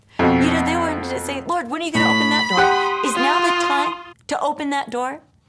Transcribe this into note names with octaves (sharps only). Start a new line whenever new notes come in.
F2 B2
A2 B5
G4 F#5 C6 D#6
F4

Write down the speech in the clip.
You know, they wanted to say, Lord, when are you going to open that door? Is now the time to open that door?